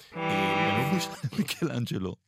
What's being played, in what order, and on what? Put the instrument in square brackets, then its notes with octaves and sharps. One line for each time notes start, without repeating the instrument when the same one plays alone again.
[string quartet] E3 G3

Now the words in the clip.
אין לו בושה למיקלאנג'לו.